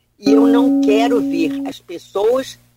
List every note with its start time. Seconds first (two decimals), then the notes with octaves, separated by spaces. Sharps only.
0.27 C#4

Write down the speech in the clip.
E eu não quero ver as pessoas